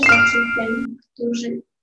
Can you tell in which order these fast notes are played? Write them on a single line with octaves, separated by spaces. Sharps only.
E7 C7 F6 D7